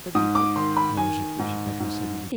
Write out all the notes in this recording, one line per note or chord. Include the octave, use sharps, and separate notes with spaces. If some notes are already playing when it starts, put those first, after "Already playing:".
G#2 D#6
D6
D#3 C6
B5
D#3 G#5
G#2
G#2